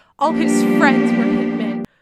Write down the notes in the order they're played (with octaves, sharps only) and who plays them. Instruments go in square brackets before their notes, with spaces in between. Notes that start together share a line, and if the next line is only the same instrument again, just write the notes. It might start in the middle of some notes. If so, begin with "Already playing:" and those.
[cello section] F3 G3 A#3 B3 D4 G4